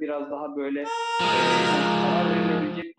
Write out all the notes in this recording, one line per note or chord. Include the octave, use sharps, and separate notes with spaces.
A#4
F3 G#3